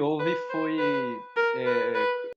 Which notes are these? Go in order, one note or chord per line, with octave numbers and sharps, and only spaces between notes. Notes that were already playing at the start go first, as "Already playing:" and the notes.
B4
C5
B4
A#4
B4
B4